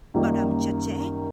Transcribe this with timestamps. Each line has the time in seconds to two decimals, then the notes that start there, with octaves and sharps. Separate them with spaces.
0.14 F#2 D#3 G3 A#3 D#4